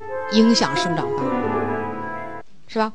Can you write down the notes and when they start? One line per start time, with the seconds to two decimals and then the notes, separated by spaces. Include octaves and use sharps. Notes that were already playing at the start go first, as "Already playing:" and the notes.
Already playing: G#4 A4
0.09 C5
0.32 E4
0.54 E4
0.76 F4 B5
0.99 G#4 B5
1.21 C4 D4
1.32 B3
1.44 A3 G#4
1.55 A3
1.66 E4
1.89 E4
2.12 F5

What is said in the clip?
影响生长发育，是吧？